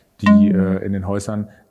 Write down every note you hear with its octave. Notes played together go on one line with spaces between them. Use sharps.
G#3
F#3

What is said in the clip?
die äh, in den Häusern